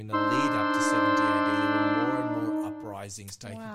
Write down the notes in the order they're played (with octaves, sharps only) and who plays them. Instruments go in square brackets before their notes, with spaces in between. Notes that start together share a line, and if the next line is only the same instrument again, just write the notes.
[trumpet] D4 [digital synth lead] D#4 [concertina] C5 C6 E6